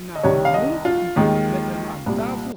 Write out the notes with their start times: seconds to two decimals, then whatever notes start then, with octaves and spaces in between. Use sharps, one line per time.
0.15 D#5
0.23 C2 C3 D#3 G3 C#5
0.45 F5
0.54 D#5
0.85 F4
1.16 D#2 D#3 G#3
2.06 C2 A#2 G3